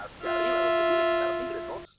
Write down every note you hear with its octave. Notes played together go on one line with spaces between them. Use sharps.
F4 E5